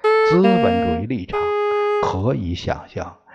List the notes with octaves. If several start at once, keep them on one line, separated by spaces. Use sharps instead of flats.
A4
A#3
G#4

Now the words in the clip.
资本主义立场，可以想象。